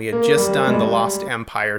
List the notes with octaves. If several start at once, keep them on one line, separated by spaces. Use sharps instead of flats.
A#3
G3
G#3
G3